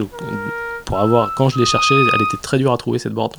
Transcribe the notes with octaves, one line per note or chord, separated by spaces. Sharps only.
A#4
E6
D#6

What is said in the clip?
pour avoir, quand je l'ai cherchée, elle était très dure à trouver cette board.